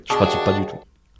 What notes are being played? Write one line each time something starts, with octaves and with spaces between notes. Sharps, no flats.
B2 D4 G#4
D#2 F#4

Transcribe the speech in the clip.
Je pratique pas du tout.